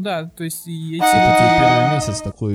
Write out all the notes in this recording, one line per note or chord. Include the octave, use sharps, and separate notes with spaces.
D#4 D#5 F#5